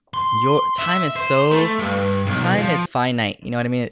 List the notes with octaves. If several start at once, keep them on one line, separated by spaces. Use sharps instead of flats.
C6
E5
C5
A3
G2
B1
F3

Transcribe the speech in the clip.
your time is so time is finite you know what i mean?